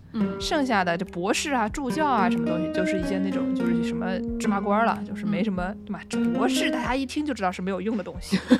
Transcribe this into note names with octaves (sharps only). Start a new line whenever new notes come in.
G3
G3
A#3
D#4
D#4
C#4
C4
A#3
G#3
A#3
C4
D#4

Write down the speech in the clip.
嗯剩下的这博士啊、助教啊什么东西，就是一些那种就是什么芝麻官了，就是没什么、对吧？这博士大家一听就知道是没有用的东西，